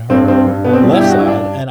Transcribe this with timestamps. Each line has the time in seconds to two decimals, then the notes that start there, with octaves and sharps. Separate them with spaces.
0.10 G2 C4
0.28 G2 C4
0.46 G2
0.65 B2 B3
0.73 C4
0.82 G3
0.92 E4
1.01 G2 G4
1.10 F#4
1.19 G2 E4
1.28 D4